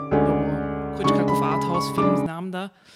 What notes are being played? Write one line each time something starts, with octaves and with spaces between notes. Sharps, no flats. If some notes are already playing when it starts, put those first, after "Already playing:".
Already playing: D3 C#4 D6
D2 D3 G#3 C#4
C#3 G#3 D4 C#6
B5
B5
C#6
C#3 G#3 D4 D6